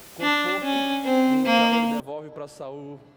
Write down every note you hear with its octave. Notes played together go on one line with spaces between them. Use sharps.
D4
C#4
C4
A#3